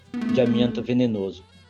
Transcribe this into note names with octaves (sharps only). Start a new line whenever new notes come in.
B3
A3
B3
A3